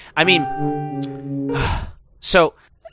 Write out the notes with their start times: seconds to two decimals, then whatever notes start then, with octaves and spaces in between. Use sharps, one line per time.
0.24 C#3 G4
0.57 D3
0.91 C#3
1.24 C#3
1.49 A#4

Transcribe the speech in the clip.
I mean so